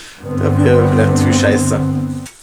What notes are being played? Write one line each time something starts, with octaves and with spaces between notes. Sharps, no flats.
G2 D3 B3 C4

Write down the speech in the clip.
Da wäre vielleicht viel Scheiße.